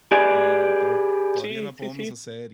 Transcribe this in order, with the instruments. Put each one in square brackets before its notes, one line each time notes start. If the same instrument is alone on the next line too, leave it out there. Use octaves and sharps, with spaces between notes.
[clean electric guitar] G4 G#4 B4 D5 G#5